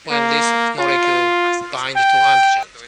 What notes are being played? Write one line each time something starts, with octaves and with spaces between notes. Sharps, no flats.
A#3
F4
G5